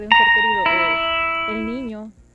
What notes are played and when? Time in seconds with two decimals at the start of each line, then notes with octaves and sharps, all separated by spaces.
0.12 A#5
0.66 E4